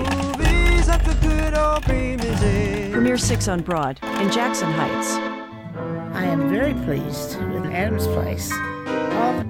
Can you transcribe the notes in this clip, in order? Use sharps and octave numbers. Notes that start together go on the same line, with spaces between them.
F#1
F1 G2 F#3
D4
A#2 F#6 A#6
A3 C4 E4 C#5 A5
E3
C#4
B1
D3
F#3
F2
C6 D#6 G6 A#6 C#7
C4 D#4 A#4 B4
F3 D#4 F4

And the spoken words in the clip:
Movies like the good old famous days. Premier 6 on Broad in Jackson Heights. I am very pleased with Adams Place. All the